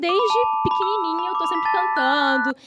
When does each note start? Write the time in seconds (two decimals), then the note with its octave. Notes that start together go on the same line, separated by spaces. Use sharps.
0.09 D6
0.19 B5
0.30 A5
0.71 B5
0.82 E6
1.19 B5
1.35 D6
1.44 B5
1.55 B5 B6
1.65 A5 A6
1.97 F#6
2.28 F#6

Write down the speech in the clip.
desde pequenininha eu tô sempre cantando.